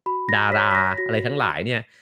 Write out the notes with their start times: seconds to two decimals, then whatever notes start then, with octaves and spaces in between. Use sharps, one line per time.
0.06 F#4 B5
0.29 A#6
0.52 C#5 B6
0.71 B6
0.75 A#6
0.98 F#4 A#6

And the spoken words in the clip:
ดาราอะไรทั้งหลายเนี่ย